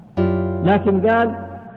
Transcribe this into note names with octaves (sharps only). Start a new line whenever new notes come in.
F#2 E4 F4 G4 D5